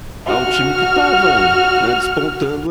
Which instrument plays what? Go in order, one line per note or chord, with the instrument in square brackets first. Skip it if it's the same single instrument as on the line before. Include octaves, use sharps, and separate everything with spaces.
[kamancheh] F#4 F6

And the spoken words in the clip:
Ao time que estava né, despontando